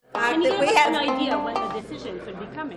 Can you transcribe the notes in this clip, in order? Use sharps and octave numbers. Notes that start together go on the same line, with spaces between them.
G#3
G3
A#3
C4
D4
G4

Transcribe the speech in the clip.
Can you give us an idea when the decision could be coming?